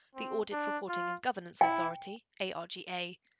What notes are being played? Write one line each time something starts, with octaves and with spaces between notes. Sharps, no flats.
C4
D4
F4
E4 G5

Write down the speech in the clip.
the Audit Reporting and Governance Authority, ARGA,